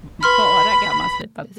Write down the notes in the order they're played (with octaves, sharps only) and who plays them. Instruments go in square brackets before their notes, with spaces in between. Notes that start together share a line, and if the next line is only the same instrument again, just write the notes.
[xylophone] B4 C6 F6 [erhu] B5